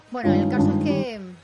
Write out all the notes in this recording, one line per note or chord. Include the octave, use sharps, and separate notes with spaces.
G2 D#3 G#3 C#4 F4
G2 D#3 G#3 C#4 F4
D#3 G3